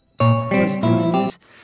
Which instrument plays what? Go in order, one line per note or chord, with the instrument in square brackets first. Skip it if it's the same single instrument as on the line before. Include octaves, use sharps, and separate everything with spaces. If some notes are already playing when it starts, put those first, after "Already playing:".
[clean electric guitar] A#2 C#5
G3 C4
A#2 E4
C4 G4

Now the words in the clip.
Dolayısıyla temennimiz